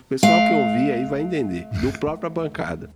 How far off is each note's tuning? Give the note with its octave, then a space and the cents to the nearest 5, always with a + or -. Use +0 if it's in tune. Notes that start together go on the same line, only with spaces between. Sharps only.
A3 -45 F5 +0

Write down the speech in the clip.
O pessoal que ouvir aí vai entender. Do própria bancada.